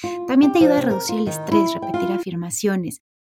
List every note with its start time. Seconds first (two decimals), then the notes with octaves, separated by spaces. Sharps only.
0.04 F4
0.43 G4
0.61 F3
0.77 C3
0.91 A#4
1.09 F4
1.27 D#3
1.51 E4
1.82 G5
1.94 F4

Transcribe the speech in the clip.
También te ayuda a reducir el estrés, repetir afirmaciones.